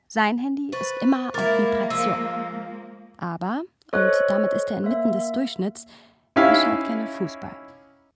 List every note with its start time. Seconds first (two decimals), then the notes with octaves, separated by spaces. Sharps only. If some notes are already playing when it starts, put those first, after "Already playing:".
0.72 B4 C5 C#6 A6
1.34 G#3 A#3 E4 A#4 D6 A6
1.90 F3 E6
3.93 A4 C5 C#5 D#5 C#6 F#6
4.84 A#3 E5
6.36 C#4 D#4 E4 G4 E5 F5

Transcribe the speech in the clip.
Sein Handy ist immer auf Vibration. Aber, und damit ist er inmitten des Durchschnitts, er schaut gerne Fußball.